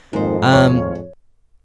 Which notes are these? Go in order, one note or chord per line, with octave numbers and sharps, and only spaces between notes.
F2 G#2 D#3 A#3 D#4 C5
D#2 A2 F4 C#5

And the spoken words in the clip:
Um,